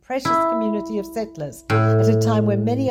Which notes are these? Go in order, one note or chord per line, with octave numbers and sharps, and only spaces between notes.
E4
A2